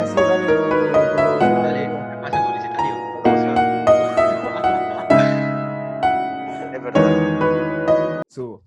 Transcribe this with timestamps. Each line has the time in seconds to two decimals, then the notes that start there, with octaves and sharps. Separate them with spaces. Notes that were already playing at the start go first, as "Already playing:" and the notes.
Already playing: G#2 F#3 A#3 D#4 D#5
0.17 C#5
0.48 A#4
0.71 B4
0.94 D#5
1.18 E5
1.40 A#2 G#3 B3 F#5
2.33 G#5
2.79 A#5
3.25 A#2 A#3 D#4 F#5
3.56 F#5
3.87 D#5
4.17 E5
4.64 F#5
5.10 C#3 G#3 D#4 E5
6.03 F#5
6.95 E2 D#3 G#3 B3 D#4 C#5
7.41 B4
7.88 D#5